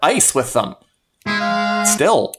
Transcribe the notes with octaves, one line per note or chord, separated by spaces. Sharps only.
G#3 E4
F5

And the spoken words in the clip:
ice with them. Still,